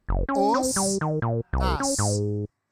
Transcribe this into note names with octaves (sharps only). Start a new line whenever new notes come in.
F#1
C#4
C4
G3
D#3
A#2
C2
C#4
G#2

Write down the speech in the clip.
os, as.